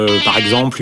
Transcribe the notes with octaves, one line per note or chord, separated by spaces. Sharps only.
E4
D4
A#3